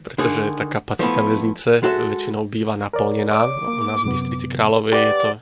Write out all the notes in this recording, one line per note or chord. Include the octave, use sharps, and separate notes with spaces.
D3 D#3 G#4
F3 A3 B3 E4
G#3 F#4 A4 E5
A#4 C#5 D5
C#5 D5 D6
A#3
F#2 C3 B3
G4 B4 D5 F#5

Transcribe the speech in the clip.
pretože tá kapacita väznice väčšinou býva naplnená. U nás v Bystrici Kráľovej je to